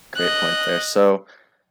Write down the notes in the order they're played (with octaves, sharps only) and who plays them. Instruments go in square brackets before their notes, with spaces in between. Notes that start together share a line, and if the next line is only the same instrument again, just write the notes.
[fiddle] D#5 F#6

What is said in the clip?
Great point there. So